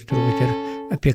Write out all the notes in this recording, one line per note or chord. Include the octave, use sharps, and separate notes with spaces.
C#4 A4